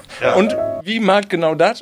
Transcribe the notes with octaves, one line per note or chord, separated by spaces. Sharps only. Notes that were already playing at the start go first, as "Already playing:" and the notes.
C#5
D#5
E5